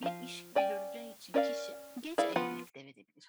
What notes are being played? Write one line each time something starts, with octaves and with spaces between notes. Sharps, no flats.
F3 F5
C#4 D5 G5 G#5
C#4 A#4 D5 D#5 F5
E4 G#4 D5 F5
F3 B3 F4 F#5 B5